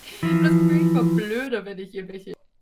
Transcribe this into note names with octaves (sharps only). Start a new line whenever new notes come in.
E3 F3